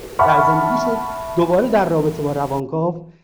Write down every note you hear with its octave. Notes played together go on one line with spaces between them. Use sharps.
E5 F#5 A5 B5 C#6 F6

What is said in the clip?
در زندگی شد دوباره در رابطه با روانکاو